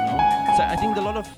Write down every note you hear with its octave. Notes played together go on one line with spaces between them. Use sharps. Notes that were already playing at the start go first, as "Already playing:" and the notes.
Already playing: F#5
G#5
G#5
G#5